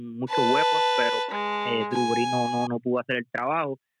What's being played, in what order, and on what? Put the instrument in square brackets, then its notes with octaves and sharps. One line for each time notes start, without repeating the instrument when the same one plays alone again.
[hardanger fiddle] B4 A5
G#3
G#5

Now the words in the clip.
muchos huevos, pero pues eh, Drew Brees no, no, no pudo hacer el trabajo.